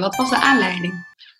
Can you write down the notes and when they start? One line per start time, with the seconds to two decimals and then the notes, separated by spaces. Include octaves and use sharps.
0.13 G5
0.21 C6
0.29 C#6
0.37 D6
0.45 A5